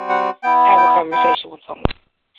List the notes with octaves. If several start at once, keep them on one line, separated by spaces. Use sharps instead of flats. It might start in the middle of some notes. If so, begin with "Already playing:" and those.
Already playing: G3 C4 F#4
F#5
B3 E4 G5
G5
B3 E4 G5